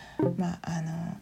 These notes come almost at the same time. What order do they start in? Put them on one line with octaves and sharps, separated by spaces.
D#4 C3 F3